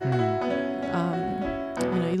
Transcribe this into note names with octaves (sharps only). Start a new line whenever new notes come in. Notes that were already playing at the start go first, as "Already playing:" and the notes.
Already playing: F#2 C#4 E4 F#4
F#4
E4
B3
C#4
C#4
F#4
C#4
E4
E2 B2 F#3 B3
B3